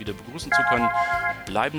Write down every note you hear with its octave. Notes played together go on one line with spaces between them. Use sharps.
F5 G#5 C6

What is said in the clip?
wieder begrüßen zu können. Bleiben